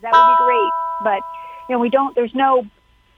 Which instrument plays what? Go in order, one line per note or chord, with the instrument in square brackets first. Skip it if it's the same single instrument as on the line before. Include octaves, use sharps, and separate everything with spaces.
[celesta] E5 B5 E6 G6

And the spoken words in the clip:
That would be great. But you know we don't there's no